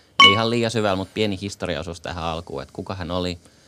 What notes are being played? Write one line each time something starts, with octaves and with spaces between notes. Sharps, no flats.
C#6 C#7 F#7